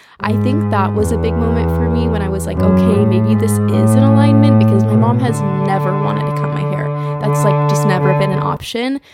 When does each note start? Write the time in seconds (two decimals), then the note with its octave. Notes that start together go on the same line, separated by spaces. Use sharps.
0.22 G#2
0.99 E2
2.55 F#2
2.94 A2
3.33 G#2
3.72 A2
4.89 B2
5.28 D3
7.23 D3
8.00 D3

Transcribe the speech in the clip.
I think that was a big moment for me when I was like, okay, maybe this is an alignment because my mom has never wanted to cut my hair. That's like just never been an option.